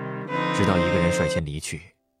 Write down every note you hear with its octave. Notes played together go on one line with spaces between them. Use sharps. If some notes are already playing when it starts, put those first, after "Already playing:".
Already playing: C3 D#3 G3
D3 F3 C4 D#4 B4
C5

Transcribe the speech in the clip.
直到一个人率先离去，